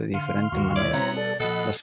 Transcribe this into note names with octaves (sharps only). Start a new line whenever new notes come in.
D3 F5 C6
D#2 D3 F#4 C#6
E4 C#5 D5
B2 G3 B3 C4 A#5
A4 D5
A#2 F3 A4 D#5 F#5 B5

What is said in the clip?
de diferente manera, las